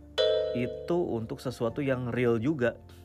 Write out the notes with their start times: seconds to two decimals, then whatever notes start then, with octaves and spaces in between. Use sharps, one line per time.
0.18 A4 B4 C5 D#5